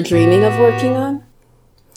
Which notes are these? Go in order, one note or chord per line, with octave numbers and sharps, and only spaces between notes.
A2 B3 F#4 G4 F#5